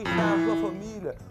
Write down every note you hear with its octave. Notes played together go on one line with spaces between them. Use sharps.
F2
F3
E3